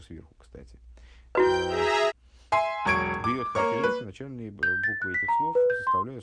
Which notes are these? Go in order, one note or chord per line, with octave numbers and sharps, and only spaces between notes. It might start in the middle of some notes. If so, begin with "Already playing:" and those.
E4 F#4 B4 G5 G6
G#4 E5 A#5
E5 G#5 C6 C7
E1 F#3 C#6 G#6 D7
D6
A#3 A#4 C#5 C#6
B4
G6
A6
F#6
B6
A#5
B4
G6
C6